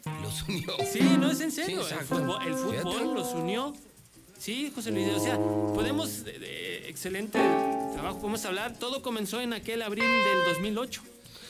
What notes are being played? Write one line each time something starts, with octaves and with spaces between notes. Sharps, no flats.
D#3
D7
G4 F5
E3 F#3 C4 C#4 E4
C4
B3
G#2 E4
A3 C#4 G4
C5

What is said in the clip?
los unió. Sí, no es en serio. Sí, el fútbol, el fútbol Fíjate. los unió. Sí, José Luis. O sea, podemos, de- de excelente trabajo, podemos hablar. Todo comenzó en aquel abril del 2008.